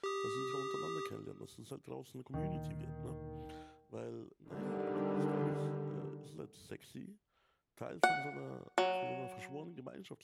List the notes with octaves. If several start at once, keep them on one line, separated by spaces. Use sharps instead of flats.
G4 D#6
D2 A#2 D#3
D3 D#3 G3
F#5
F#3